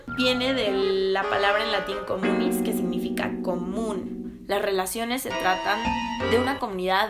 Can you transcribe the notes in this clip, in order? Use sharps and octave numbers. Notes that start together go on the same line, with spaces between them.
D#1 F6
C5 E5
C4 A4
G#4
A3 D4 G#4
G#3 C4 D#4 C5 D#5
F#3 A#3 B3 D#4 F#4 G4
C3 E3 A#5 B5
A#3 B3 G5 A5 D#7
F#2 G#3 C4 G4 A#4 B5